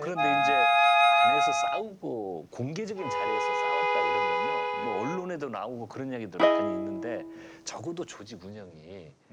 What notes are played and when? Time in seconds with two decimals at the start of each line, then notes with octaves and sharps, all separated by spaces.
0.15 F5 G#5 D#6
3.02 G#4 B4
6.40 E4 G#4 D#5